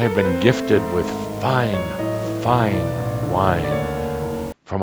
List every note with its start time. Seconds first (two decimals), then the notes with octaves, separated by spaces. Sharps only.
0.02 A4
0.10 A#4
0.18 B4
0.25 C4 C5
0.49 A3
0.75 G#2
1.00 G#1
1.24 G#3
1.49 G#3
1.74 F#3 C#5
1.99 A2 D#5
2.24 E3
2.49 B1
2.72 E3 D5
2.98 A1
3.23 D3
3.48 D2
3.64 D5
3.71 D#2 C#5
3.97 D#2
4.21 F#1